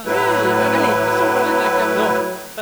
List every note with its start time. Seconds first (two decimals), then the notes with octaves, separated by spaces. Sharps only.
0.06 A2 F#3 E4 B4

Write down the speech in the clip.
Oui, alors, si on parlait de la cap. Non,